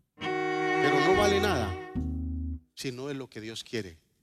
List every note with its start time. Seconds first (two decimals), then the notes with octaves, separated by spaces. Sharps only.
0.21 D#3 F#4
1.13 F2 A#3
1.95 D#2 C4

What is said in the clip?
Pero no vale nada si no es lo que Dios quiere